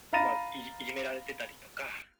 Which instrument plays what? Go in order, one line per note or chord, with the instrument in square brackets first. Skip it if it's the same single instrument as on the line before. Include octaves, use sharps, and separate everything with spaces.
[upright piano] F5 A#5 B5 A6 A#6 D#7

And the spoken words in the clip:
まあ、いじいじめられてたりとか、